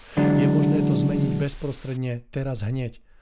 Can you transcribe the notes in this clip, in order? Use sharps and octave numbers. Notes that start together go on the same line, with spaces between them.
D3 E3 F#3 G#3 D4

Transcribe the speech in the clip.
Je možné to zmeniť bezprostredne teraz hneď,